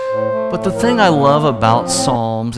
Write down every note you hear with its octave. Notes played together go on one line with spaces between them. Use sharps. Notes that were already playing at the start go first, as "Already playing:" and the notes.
Already playing: C5
A2
A3
A2
F3 A#4
A4
A2 C4
A#3
A3
A2
F3 C4
D4
A2 C4
C4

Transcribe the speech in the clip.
But the thing I love about Psalms